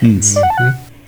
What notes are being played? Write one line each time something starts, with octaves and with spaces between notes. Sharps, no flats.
D5
F#5
A5
F#5